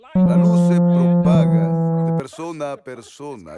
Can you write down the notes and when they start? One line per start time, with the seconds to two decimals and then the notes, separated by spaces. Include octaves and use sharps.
0.15 F#3
0.26 F3
1.25 F3
1.35 E3